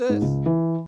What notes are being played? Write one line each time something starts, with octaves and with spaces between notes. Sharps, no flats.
G#2
C#2
E3